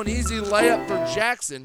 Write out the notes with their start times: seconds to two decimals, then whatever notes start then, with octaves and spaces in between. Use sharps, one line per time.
0.06 D2
0.26 E6
0.58 D3 C4 E4 G4 E5 A5
0.88 B2 E5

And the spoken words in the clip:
an easy layup for Jackson.